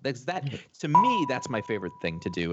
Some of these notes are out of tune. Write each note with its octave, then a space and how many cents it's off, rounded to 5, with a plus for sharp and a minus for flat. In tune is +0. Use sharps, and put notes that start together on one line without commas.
B5 -10